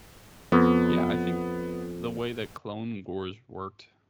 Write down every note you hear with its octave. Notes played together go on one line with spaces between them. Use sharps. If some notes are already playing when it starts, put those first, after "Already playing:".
F2 B3